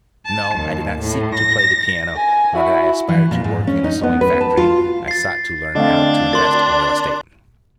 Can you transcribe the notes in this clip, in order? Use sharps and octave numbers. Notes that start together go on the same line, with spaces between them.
A5
D#2
A2
A#6
G#5
E4 F#4
E3
A#2
G#2
C#4
D#4
B3
B4
A5
F4
A6 C7
D3 A3 C4 D4 D#5 F5
A#4 C6 A6